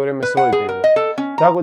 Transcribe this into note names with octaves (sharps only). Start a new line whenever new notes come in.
B4
F#5
G#4
A#4
D#5
A4
C#4
A#5